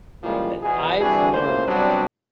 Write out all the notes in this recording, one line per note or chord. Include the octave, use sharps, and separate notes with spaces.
A#2 C#3 E3 F3 G3 G#3
E2 B2 E3 G#4
C3 E3 G3 D4 F#4 G#4
C#2 A2 C#3 A#3 C5
C3 F#3 G3 B3 C4 D4